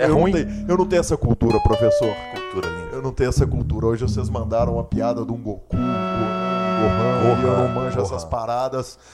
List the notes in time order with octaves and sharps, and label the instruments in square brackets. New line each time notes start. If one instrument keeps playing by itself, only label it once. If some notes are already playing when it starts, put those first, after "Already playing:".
[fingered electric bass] D1 [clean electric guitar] G#3 D5
[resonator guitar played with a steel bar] G#5
D5
B3
F#4
A#4
[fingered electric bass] D#2 A#2 D3
E2 A2 G#3
G#1 C#2 F3
G#3 C4
[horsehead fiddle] F#3 E5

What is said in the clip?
é eu ruim? Não tenho, eu não tenho essa cultura, professor. Cultura linda. Eu não tenho essa cultura. Hoje vocês mandaram uma piada de um Goku, Goran, Gohan, Gohan e eu não manjo Gohan. essas paradas.